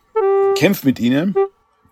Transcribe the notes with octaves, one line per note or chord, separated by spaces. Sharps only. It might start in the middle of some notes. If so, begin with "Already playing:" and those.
A4
G4
G4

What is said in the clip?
kämpft mit ihnen,